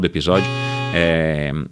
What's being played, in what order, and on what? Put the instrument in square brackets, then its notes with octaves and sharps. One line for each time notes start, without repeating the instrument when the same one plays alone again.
[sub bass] B2 [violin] C#4 G#4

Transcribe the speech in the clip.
do episódio, é,